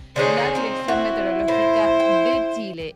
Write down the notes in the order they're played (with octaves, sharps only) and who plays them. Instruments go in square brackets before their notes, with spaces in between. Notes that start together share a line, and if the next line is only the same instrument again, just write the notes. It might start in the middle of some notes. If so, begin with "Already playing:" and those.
[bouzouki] D3 G#3 C#4 [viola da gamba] D#4 G#4 C5
[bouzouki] F3 D#4 [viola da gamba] C4
[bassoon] E4 [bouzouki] F#4
[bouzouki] A2 [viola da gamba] C5
[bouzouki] G5